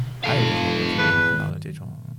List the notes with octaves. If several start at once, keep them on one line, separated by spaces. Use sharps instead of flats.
F1 A4 F5
E2 B4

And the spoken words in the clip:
还有就是很多居民碰到的这种